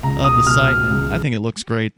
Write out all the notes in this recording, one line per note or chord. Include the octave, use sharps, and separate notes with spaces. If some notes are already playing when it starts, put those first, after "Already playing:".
C#2 A#5
B2 D#6
B2 F6
B2 F6
C#2